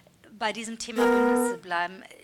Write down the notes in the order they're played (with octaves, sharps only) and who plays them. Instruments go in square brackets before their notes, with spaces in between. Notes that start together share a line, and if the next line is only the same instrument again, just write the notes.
[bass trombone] B3 [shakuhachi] A#4